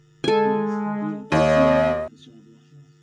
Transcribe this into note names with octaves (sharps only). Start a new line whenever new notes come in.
G#3 A4 G#5
D#2 C#5 D#5